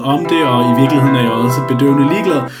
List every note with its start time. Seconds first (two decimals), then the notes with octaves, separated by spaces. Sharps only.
0.10 G4
0.25 E3
0.42 E5
0.86 B2
1.06 C5
1.26 G3
1.49 E5
1.87 E3
2.08 D#4
2.27 C4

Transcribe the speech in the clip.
om det, og i virkeligheden er jeg også bedøvende ligeglad.